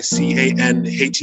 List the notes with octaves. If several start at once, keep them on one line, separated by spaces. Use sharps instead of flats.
F3 A#3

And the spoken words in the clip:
C A N H